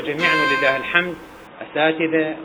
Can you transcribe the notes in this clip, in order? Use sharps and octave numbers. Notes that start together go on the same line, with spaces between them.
C5